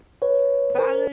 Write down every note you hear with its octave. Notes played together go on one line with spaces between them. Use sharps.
B4 C#5
B4
A#4 C5